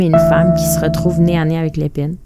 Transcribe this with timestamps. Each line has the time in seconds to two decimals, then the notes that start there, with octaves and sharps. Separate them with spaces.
0.14 D2 E3 E5